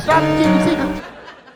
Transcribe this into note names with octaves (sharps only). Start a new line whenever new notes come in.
D3 D#4 D5 F5
F#3 G3 D4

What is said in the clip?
Stop keeping secrets.